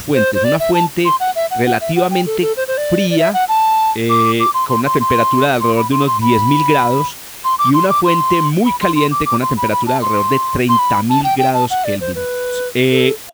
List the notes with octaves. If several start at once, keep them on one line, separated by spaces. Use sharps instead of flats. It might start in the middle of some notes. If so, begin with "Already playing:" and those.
C5
C5
D5
E5
A5
C6
F#5
E5
F#5
F#5
E5
F#5
G5
A4
A4
C5
C5
D5
D5
E5
F#5
A5
D6
D6
C6
C6
C6
C6
C6
B5
C6
C6
B5
C6
D6
C6
D6
C6
B5
C6
C6
D6
D6
C6
B5
B5
A5
C6
C6
B5
A5
G5
G5
A5
F#5
D5
C5
B4
A4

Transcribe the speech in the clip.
fuentes. Una fuente relativamente fría, eh, con una temperatura de alrededor de unos 10.000 grados y una fuente muy caliente con una temperatura de alrededor de 30.000 grados Kelvin. Eh,